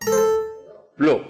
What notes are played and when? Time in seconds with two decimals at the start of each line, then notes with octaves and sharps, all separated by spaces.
0.02 A#5
0.07 A4
0.12 C5
0.18 A4